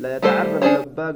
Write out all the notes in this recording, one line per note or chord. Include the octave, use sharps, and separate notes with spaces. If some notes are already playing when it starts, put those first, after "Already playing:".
G3 A3 A4 C5
C#4 D4 G#4 C5 C#5